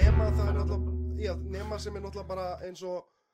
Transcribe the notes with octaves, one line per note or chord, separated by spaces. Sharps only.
D#2 B2